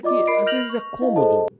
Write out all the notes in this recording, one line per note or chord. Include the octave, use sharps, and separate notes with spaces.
F4 D5 D#5 D6
A#4 D#5 B5 C7 D7
F6 G6 A#6 F7 F#7
C#6
E4 D#5 F5
G#4 A4 C5 D#5 A5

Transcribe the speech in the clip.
que às vezes é cômodo